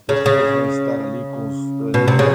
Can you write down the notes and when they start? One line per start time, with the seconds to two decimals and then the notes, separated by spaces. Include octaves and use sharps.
0.09 C#3
0.26 C#3
1.94 B2
2.08 C3
2.19 C#3